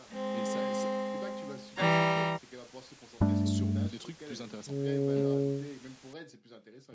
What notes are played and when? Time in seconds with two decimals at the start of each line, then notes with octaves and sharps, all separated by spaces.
0.12 G#3 C4
1.78 E3 G3 A#5
3.21 G2 G3 A3 D4
4.69 C#3